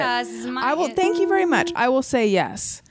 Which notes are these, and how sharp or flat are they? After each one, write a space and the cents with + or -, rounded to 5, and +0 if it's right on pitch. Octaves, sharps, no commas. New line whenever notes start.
F4 -5
F4 -35